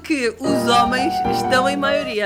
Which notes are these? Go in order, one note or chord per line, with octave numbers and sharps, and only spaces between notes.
A#2 G3 A#3 D#5
G5
F#5
A#2 G3 A#3 G5
F#5
D#5